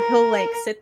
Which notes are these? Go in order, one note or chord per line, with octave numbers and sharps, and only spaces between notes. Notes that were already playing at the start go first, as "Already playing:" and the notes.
Already playing: A#4